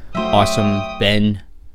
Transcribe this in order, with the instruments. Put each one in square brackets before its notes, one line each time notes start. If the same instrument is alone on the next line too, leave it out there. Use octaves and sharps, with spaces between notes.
[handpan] F#3 A3 F#4 [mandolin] C5 E5 [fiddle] G5 D#6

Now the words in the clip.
awesome Ben,